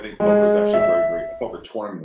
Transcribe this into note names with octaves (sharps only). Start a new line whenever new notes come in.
G#3
E5